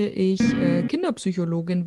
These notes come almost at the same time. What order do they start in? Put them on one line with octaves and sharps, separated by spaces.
A#3 C#3 B3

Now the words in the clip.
ich äh, Kinderpsychologin